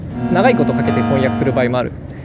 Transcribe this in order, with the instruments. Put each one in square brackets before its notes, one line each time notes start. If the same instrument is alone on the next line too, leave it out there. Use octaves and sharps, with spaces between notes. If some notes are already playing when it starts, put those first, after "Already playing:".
[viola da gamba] B2 [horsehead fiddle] A#3
[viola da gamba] G#2